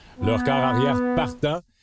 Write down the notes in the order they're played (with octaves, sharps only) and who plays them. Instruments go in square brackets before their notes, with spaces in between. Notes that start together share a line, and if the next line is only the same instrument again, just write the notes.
[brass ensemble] B3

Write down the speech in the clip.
leur quart arrière partant,